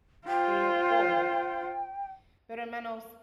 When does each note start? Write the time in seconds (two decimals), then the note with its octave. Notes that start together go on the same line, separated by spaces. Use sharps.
0.28 F4 C5 G5